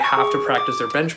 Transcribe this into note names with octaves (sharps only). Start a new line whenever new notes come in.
C#6
G#4
D6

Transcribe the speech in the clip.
have to practice their bench